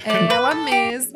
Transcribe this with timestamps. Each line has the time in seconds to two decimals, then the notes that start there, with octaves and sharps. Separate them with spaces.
0.10 D5
0.30 B4
0.51 A4
0.72 G4